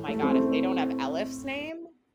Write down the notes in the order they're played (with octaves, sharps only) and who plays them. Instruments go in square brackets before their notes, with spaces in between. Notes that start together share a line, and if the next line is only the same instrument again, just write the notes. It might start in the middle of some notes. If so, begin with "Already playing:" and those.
Already playing: [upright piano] A2
[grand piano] A3
A3 C4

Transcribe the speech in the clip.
my god if they don't have elif's name